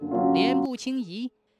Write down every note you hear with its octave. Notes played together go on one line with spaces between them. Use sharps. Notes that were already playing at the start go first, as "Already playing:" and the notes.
Already playing: D3 F#3 A#3 C#4
F#3 A#3 C#4 F4